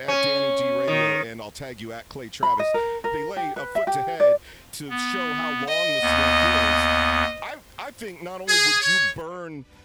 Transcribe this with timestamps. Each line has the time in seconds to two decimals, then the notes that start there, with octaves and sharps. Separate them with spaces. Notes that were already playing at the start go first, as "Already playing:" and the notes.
0.08 C#4
0.88 D#3
2.43 B5
2.59 D#5
2.74 A#4
3.04 A#4
3.37 G4
3.56 B4
3.75 E5
3.87 G4
4.20 D5
4.90 B3
5.68 D#5
6.02 D#2 B3
8.47 G#4
8.81 C#5